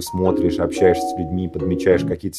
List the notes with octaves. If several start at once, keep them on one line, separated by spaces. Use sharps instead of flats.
A#5
C4 C#4 D#4 F4 G#4 C5
E4 A#4 C#5 F#5
F#5
C#4 F4 F#4 A#4 B4
A#2 C#3 E3 G#3 C#4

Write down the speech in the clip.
смотришь, общаешься с людьми, подмечаешь какие-то